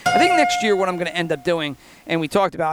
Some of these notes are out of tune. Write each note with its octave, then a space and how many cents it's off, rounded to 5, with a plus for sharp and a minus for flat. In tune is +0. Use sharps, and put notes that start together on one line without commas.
F5 +35